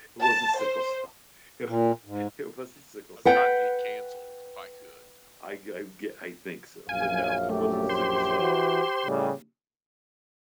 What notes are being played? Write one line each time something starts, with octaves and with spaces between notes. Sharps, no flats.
A5
C5
A#2
G#2
B4 F#5 G5
A#1 F#2 F5 G#5
A3 G4
C5 C6
E3 F#4
A2 C#3 G3